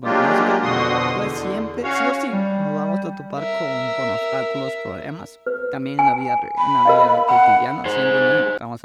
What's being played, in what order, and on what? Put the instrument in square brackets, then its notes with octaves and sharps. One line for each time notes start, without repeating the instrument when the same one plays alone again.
[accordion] F#3 G#3 A#3 D4 F4 G4
F2 B2 D3 F#4 C6 D#6
E2 D3
C#4 F#4 C#5 F5
[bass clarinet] G3
[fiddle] A#4 E5
[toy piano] B4
G#5
[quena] B5
[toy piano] A#4 D#5 F5
[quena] F#5 [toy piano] B5
[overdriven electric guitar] G#4 C5